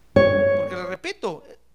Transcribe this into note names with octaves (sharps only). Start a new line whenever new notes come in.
C#5